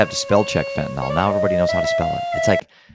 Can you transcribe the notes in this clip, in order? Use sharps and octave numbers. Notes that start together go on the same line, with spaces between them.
C#5
C5
C#5
C#5
D5
C#5
D#5
E5
E5
F5
E5